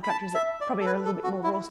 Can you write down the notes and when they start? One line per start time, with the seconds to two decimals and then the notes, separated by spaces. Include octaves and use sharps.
0.03 B5
0.09 A5
0.35 E5
0.61 D5
0.80 A4
0.86 B4
1.05 A4
1.23 F#4
1.44 E4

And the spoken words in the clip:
countries that probably are a little bit more